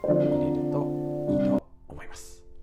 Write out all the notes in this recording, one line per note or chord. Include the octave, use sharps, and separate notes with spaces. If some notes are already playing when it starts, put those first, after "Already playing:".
C5
D3 F3 C4 D5
C3 G3 D4